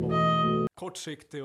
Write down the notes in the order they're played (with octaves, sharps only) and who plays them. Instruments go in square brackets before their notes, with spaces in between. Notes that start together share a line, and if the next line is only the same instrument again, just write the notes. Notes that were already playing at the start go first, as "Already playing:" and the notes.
Already playing: [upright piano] E2 B2 A3
[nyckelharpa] D#5
[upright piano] B2 A3